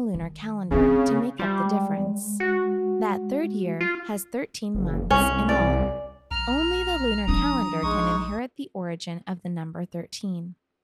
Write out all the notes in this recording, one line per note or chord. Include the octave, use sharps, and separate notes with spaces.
D#3
C#3 A3 C4
G3 F4 C5 E5
G#3
F#4
F4
F#1
C2 C#4
D5
A#1 A#5 F6
F3 D4 D#6
A#1 G#3 D#4 C#6